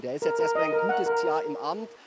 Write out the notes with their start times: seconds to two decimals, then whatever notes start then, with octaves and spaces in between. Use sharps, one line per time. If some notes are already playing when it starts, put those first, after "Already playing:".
0.22 A#4
0.39 A#4
0.55 D#5
0.73 A#4
0.89 F#5
1.06 A#4
1.23 A#4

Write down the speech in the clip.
Der ist jetzt erstmal ein gutes Jahr im Amt.